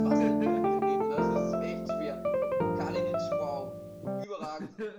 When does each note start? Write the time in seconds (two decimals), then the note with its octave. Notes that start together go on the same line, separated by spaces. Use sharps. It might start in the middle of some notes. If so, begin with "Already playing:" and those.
Already playing: F2 D3 A3
0.11 D4
0.46 F4
0.64 G4
0.82 G4
1.00 A4
1.18 C2 C3 F3 A3 A#4
1.36 D5
1.53 E5
1.89 E5
2.25 D5
2.34 C5
2.42 D5
2.52 C5
2.60 A1 G2 F3 A#4
2.96 C5
3.14 E5
3.32 D5
4.05 C3 G3